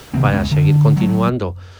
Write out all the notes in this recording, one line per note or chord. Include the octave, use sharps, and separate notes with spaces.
C3 D#3 B3 C4
C#2 G#3 B3 C#4
D3
F#3 G#3 A3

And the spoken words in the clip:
para seguir continuando